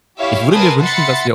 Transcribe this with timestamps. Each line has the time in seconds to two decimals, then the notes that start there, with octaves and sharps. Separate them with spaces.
0.19 E4 G4 C#5 E5 F5
0.52 A#4 B4 G#5 A5 C6 D#6
0.83 E5 F#5 B5 C6 A6 C#7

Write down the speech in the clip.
Ich würde mir wünschen, dass ihr